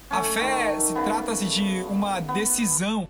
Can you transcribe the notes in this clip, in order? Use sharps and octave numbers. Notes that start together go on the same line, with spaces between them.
A3 C#4
D#3
C#3 B3
B3